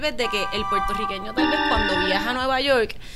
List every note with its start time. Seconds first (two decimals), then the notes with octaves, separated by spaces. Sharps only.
0.22 G5 B5 D6
1.38 D4 D#4 G4 G#5 A#5 A6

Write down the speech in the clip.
vez de que el puertorriqueño tal vez cuando viaja a Nueva York